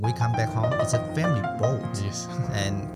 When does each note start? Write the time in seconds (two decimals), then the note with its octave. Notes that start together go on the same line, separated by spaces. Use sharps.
0.04 F2 G#5
0.19 F2 G#5
0.34 D#3 G5
0.48 G1
0.63 D#3 D#5
0.71 D5
0.79 F2 D#5
0.93 D#3 D#5
1.09 D#3
1.24 A#2 D5
1.39 C4 F5
1.54 A#2
1.63 D#5
1.68 F3
1.83 A#2
1.99 A#2
2.14 F3
2.29 F3
2.44 D2
2.59 D#3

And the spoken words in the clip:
we come back home, it's a family boat. Yes. and